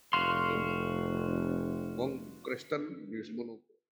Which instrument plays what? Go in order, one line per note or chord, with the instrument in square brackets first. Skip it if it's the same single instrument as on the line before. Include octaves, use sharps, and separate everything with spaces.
[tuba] F1 [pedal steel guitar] F#4 F5 C6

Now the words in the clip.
Gelem nopo? Wong Kristen ya semono.